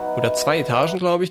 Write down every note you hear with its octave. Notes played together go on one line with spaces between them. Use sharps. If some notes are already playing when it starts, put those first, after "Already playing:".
Already playing: F#3 B3 D#4 E5 F#5
D#5
E5
E5
F#5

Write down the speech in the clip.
oder zwei Etagen, glaube ich.